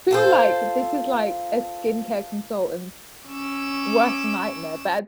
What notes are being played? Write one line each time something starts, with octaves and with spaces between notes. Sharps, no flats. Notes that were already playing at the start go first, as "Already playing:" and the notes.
F4 A4 C5
C#4 D6 E6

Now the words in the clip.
feel like this is like a skincare consultant's worst nightmare but at